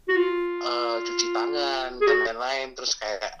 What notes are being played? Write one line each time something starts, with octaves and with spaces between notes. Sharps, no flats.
F#4
F4
G#4
F#4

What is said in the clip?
eh, cuci tangan dan lain-lain terus kayak